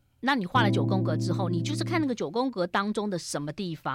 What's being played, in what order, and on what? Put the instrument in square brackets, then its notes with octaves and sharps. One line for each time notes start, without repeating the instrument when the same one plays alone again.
[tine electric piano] A#2 G3 C4 E4